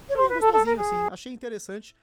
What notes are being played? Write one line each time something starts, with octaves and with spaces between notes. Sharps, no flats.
C#5
C5
B4
A4
A4
A#4
G#4